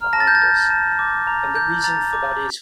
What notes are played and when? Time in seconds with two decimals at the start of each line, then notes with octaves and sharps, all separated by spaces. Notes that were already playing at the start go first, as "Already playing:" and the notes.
Already playing: A#5 F6
0.13 A5 A#6
0.20 A6
0.27 G6
0.35 A6
0.42 G6
0.70 A5
0.99 D6
1.27 A#5
1.55 G6
1.84 A#5 A6
2.13 D6